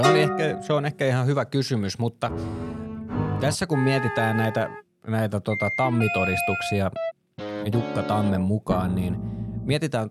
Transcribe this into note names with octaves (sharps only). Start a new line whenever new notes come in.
G3 F#4 F5 F#5 D#6 A#6
G1 E2 A2
A3
G1 D2 G#2 D3 D#3 B3
G#4 A5
C7
E4
F5 D#7
E5
G#2 G#3 D#4
D2 D3 C#4
A#1 A2 G3 G#3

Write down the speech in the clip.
on ehkä, se on ehkä ihan hyvä kysymys, mutta tässä kun mietitään näitä, näitä tota, tammitodistuksia Jukka Tammen mukaan, niin mietitään